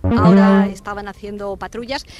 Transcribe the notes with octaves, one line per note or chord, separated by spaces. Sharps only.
F#2
A#3
F#2
F3
G3